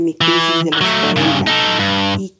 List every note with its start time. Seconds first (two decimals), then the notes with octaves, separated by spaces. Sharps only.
0.21 E3
0.81 F#3 A3
1.16 G2 C#3
1.47 D#4 A4
1.80 G2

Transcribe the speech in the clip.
mi crisis de los 40 y